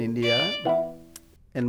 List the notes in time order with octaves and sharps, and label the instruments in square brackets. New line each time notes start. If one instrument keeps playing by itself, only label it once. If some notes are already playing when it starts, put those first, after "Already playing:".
Already playing: [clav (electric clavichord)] D3
[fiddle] D5
[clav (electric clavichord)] E3 B3 E4